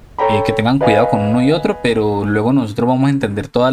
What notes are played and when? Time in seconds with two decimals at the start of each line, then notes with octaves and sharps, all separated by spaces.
0.18 A4 C#5 G5 A#5 B5
0.81 B4 D#5 F5 G#5